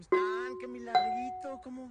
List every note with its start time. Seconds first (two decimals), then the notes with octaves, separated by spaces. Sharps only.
0.12 F#4
0.95 F#5